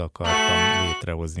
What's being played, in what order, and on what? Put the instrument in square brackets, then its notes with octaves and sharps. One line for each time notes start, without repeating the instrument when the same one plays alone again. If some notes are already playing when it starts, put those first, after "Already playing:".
[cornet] A3 [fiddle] F#4 F#6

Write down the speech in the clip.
akartam létrehozni